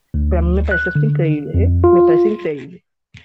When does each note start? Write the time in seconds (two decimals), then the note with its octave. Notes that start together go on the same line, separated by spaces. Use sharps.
0.14 D2
0.71 F#6
0.95 D3
1.54 F2
1.84 F4